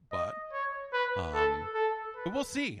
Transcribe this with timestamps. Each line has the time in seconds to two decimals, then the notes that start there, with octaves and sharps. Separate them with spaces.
0.12 D#5
0.53 C#5
0.93 B4
1.34 A4
1.75 A4
2.16 B4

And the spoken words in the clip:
But, um, but we'll see.